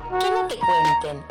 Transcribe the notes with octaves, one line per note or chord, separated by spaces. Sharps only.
F#4
A#5